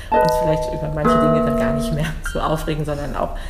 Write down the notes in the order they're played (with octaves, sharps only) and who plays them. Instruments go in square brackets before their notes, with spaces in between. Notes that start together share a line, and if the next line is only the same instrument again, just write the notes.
[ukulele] B4 D#5 A5
[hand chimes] A#3 E5 [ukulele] G#4 B4
[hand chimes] F6 G6